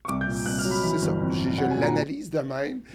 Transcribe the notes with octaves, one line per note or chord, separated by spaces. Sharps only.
C#6
C2 D6
G6
A#2
C2 F#6
F6
F#3
B5
E3 B5
G1
F2
F2
F#3 F#5
G#5
A#2
A#5